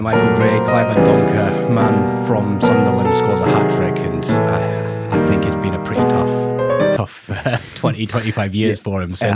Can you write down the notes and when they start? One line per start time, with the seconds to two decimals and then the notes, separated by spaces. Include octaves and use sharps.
0.13 A#2 F#3 A3 A#4
0.41 C5
0.68 D#5
0.96 C#3 E3 G3 B3
1.79 B2 G3 A#3
2.62 B2 F#3 B3 A#4
3.05 A4
3.46 C3 D#3 F#3 G#4
4.29 A2 E3 A3
5.12 D#3 G3 A#3
5.96 B2 G#3 B3
6.59 C5
6.70 C#5
6.80 D#3 G3 D5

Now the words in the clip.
Michael Gray, Clive Mendonca, man from Sunderland, scores a hat trick, and I I think mm-hmm. it's been a pretty tough tough uh, 20, 25 years yeah, for him since.